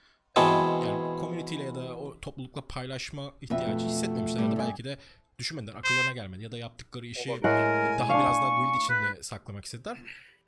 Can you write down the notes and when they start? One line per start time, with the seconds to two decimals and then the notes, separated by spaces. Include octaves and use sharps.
0.36 B2 E3 G#3 C4 C#5 A5
3.50 F2 B2 E5
3.67 A3
4.38 A2 G3
4.56 G2 G#5
5.84 C5
7.44 A2 G#3 A#4 F#5 G#5
8.10 D4 F5 C#6
8.89 B4 F#6